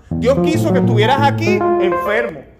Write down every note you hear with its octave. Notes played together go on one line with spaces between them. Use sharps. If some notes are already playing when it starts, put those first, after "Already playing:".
E2
F3
A2
F#3
A#2
A5
A2
G#3
F4
C5
D5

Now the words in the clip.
Dios quiso que estuvieras aquí enfermo.